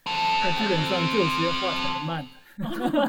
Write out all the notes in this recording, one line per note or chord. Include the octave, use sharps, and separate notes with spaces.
C4 A4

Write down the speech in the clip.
那基本上就有时间画条漫了，